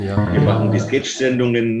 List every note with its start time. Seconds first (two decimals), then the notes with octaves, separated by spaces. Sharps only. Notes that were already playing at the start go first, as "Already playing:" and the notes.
0.17 G#2
0.27 F2
0.36 D3
0.46 A2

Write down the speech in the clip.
kann, ja. Wir machen die Sketch-Sendungen.